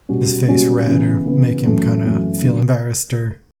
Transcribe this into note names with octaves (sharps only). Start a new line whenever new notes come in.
B2 G3 C#4 F#4
B2 G3 C#4 F#4
C#3 E3 B3
C#3 E3 B3
F#2 E3 A3 C#4
F#2 E3 A3 C#4
D3 F#3 B3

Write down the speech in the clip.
his face red or make him kind of feel embarrassed or